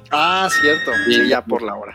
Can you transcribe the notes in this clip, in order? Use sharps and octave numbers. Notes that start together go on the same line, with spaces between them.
E6
A#6
D4 G#6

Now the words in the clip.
Ah, cierto, sí, ya por la hora.